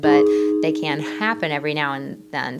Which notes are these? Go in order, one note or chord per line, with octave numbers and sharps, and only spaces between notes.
D#4 G#4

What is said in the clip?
but they can happen every now and then.